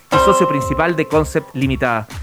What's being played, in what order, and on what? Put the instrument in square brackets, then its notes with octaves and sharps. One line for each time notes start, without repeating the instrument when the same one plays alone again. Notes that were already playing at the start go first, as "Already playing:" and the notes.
[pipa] G3 C4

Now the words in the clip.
y socio principal de Concept Limitada.